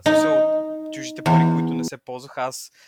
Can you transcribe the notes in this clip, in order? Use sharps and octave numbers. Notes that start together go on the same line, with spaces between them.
D#4
E2